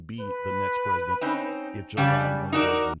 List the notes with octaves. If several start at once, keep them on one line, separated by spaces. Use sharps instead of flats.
B4
C4 C#4 D#4
C#3 G3 D4
D#4 F#4 A#4 D5